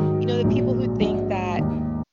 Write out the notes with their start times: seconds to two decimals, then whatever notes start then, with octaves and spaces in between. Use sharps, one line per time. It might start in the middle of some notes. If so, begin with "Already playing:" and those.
Already playing: G#2 D#3 F#3
0.44 A#1 A#2 F#3
1.00 A#1 G#2 G#3 F#4
1.57 D#2 D#3 A#3